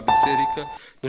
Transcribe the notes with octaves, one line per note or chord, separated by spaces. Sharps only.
A5
A5